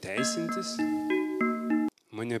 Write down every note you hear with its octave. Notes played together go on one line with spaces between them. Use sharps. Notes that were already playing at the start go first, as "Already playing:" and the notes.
A#3 D#5
A#3
D#4
F#4
A#3
D#4